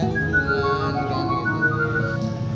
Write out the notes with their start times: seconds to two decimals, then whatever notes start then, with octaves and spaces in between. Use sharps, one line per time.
0.14 C#4 G#6
0.30 C#4 F#6
0.46 G#4 F6
0.63 G#4 C#6
0.79 C#4 D#6
0.95 F4 F#5
1.11 C#4 C6
1.27 C#4 C#6
1.43 D#4 F#6
1.59 A#4 F#6
1.69 D#6
1.75 A#4 F6
1.92 A#4 F#6